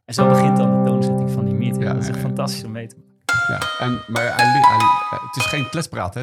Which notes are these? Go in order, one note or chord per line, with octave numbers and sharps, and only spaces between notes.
C3 G3
F5
D#5
F#5
G#5
B5
D#6
D#5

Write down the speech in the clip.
En zo begint dan de toonzetting van die meeting. Ja, dat is echt fantastisch om mee te maken. ja. En, maar hij, eh, het is geen kletspraat, hè?